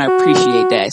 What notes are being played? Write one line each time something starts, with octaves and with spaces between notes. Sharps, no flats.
F#4